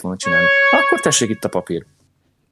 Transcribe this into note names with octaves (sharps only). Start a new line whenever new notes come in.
C#5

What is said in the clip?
volna csinálni. Akkor tessék itt a papír.